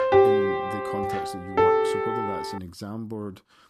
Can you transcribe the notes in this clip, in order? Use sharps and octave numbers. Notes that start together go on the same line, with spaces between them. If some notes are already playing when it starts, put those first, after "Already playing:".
Already playing: C5
G4
A4